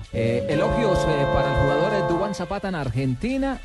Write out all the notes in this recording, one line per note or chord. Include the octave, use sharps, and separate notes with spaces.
G2 B2 G#3 C#5
D3 F3 G#3 A3 C5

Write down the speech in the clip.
Eh, elogios eh, para el jugador Dubán Zapata en Argentina.